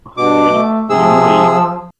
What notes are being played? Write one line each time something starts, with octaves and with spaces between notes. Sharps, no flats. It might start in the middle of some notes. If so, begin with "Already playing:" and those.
B2 D4 D6
A3
C3 F3 G#4 E6